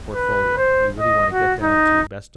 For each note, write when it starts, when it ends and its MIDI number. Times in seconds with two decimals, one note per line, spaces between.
0.15 0.57 71
0.57 0.87 72
1.00 1.27 75
1.32 1.54 66
1.62 2.01 63